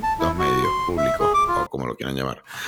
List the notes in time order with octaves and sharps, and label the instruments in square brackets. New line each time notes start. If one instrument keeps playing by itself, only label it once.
[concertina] A5
E4
F#4
C6
E5
G#4
D6
F4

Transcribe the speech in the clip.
los medios públicos o como lo quieran llamar.